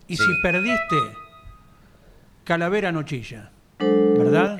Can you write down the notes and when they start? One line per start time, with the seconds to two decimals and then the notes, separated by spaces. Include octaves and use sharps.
0.19 F6
0.31 D#7
0.47 D#7
0.67 E5
0.89 D#6
3.80 F#3 G#3 D4 A4 C5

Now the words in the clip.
Y Sí. si perdiste, calavera no chilla, ¿verdad?